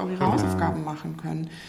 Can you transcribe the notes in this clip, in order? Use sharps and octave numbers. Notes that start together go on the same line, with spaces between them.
C#3
A2
B2
G#2
F#2